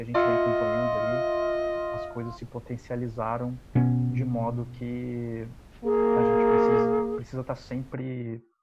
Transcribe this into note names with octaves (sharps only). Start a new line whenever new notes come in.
F4 D#5 E5 F#5
B2 B3 C#4
A#3 G#4